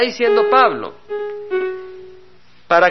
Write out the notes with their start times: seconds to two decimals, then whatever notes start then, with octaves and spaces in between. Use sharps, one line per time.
0.25 G#4
1.09 G#4
1.51 F#4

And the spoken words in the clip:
diciendo Pablo para